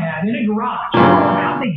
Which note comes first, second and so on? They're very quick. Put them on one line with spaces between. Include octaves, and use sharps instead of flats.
A#2 G2 C#3 F#3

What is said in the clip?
had in a garage, number one, how'd they